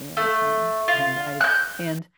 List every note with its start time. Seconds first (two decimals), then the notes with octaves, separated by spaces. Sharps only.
0.17 A3
0.88 F4
1.41 F#6 G6